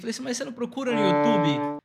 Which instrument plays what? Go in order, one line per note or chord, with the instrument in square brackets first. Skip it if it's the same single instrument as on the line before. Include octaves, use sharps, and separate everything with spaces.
[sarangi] D3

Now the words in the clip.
Falei assim, mas você não procura no YouTube